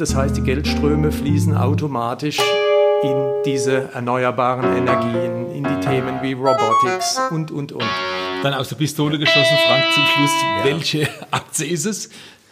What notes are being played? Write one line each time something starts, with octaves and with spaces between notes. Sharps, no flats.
D#2 B2 G#3
A#3 C4 G4
G#2 F3
G#4 D5
F#2 F#3
A#2 E5 C#6
F3
F#2
C2
E5
G#4
C#6
F#3
F5
C4
F#3 C#4
E4 E5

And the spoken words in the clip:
Das heißt, die Geldströme fließen automatisch in diese erneuerbaren Energien, in die Themen wie Robotics und, und, und. Dann aus der Pistole geschossen, Frank, zum Schluss, ja. welche Aktie ist es?